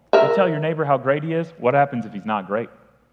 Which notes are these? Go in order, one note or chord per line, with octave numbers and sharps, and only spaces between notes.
A#4 E5